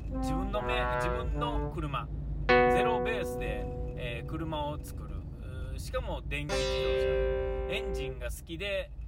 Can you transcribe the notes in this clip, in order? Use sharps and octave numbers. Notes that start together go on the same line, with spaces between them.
C4
B2
D3
B3 F#4
G3 C4